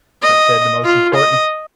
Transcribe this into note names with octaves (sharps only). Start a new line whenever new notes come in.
D#5
F4
D#5